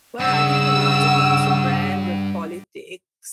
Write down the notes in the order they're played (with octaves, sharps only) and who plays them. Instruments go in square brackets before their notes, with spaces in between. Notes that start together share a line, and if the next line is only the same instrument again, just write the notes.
[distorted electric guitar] G2 [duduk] C#3 [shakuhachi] F#5 [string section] E6